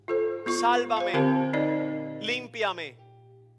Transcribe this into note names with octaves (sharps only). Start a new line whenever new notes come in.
F4 A4 C5
B3 F4 C#6
C5 F5
D3 C4 G4 A#4 C5 A5
D#4 A#4 D5 D#5